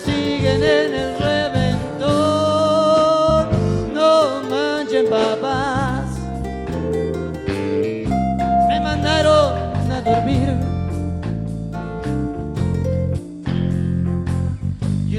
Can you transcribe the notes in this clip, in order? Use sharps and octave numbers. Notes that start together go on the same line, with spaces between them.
C3 F3 A3 A#4
A4
A4
G4
F4
D2 D3 F3 A#3 D4
A2 A3 C4 F4
G4
A4
G4
A4
C3 D#3 A#3
G4
F4
G4
D2 C3 D#3 A4
G4
F4
G4
A4
D#5
F5
G2 F3 A#3 F4 F5
G4
F4
G4
A#4
D3 G3 A#3 F5
D#5
D5
A#2 F3 A3 D4 F4
A#4
A#4
C5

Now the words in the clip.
siguen en el reventón. No manchen papás. Me mandaron a dormir. Y